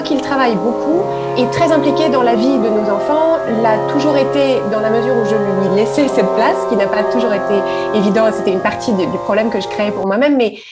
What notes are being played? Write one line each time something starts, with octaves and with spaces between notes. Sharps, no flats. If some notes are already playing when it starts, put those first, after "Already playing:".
Already playing: D#3 G#3 C4
C#4
C#4
C#4
C#3 F3 A#3
F4
C3 F3 C4
F#4
G#4
G#4
C5
D#5
F5
C#5
C#3 F3 C4 D#5
D#5
C#5
C5
C#5
C#3 G#3 C4
D#5
C#5
C5
A#4
C5
C3 F#3 C4 C5
C5
A#4
C5
C#5
D#5
C#5
C3 F3 C4
C5
C#5
D#5
A#2 F3 A#3 C#5
C5
A#4
G#4
A#2 G#3 C4 C5